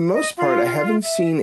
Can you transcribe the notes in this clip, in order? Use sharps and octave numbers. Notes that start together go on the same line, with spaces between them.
D#5
F4
E5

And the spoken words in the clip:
most part, I haven't seen